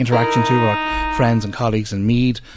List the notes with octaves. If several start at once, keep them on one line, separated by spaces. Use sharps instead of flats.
D#4 E4 A#4